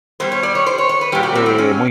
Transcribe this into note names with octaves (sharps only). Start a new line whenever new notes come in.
B2 G3 C5
C#5
D5
C#5
C5
C#5
C#5
B4
A#2 G3 G4
F#4
C4
C4
C#4